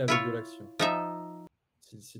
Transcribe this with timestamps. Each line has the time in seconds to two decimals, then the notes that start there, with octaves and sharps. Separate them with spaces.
0.08 E4 F4 C#5
0.79 F3 D#4 E5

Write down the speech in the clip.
avec de l'action. Si,